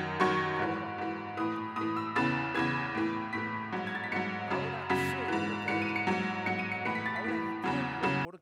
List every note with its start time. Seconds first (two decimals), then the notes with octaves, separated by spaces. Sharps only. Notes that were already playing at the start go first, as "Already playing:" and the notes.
Already playing: F#2 D#3 F#3
0.20 F#2 D#3 F#3 C#6
0.59 G#2 E3
0.98 G#2 E3
1.37 A2 E3 D#6
1.76 A2 E3 D#6
1.96 E6
2.16 E2 C#3 E3 A6
2.54 E2 C#3 E3 G#6
2.95 A2 E3
3.33 A2 E3 B6
3.72 G#2 F#3
3.87 G#6
3.95 A6
4.04 B6
4.12 G#2 F#3 C#7
4.50 F#2 C#3 F#3
4.90 F#2 C#3 F#3 B6
5.28 G#2 E3
5.68 G#2 E3 C#7
5.82 D#7
5.96 C#7
6.07 G#2 F#3
6.46 G#2 F#3 C#7
6.59 D#7
6.72 C#7
6.85 A2 E3 C#7
6.95 B6
7.06 A6
7.16 B6
7.24 A2 E3
7.64 E2 C#3 F#3
8.03 C#3 F#3